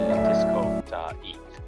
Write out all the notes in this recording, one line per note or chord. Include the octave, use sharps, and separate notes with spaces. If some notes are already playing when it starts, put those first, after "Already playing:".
Already playing: A2 F#3 A3 C#4 D5
E5